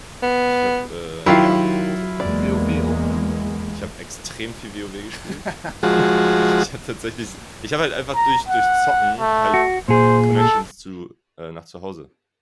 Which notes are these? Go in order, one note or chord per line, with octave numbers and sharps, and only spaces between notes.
B3
D#3 F#3 E4 F4 G4 F5
E2 G#3 A#3 D5
F3 G#3 F#4
A#5
F#5
A3
F#4
A#2 G#4 C5
A4